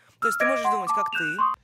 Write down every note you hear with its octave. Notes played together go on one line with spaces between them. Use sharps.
E6 F6
D#5 D6 G#6 A#6 D7
F#5 C6
A5 D6
F#6 G6 E7 F7
C6 C#6 D#6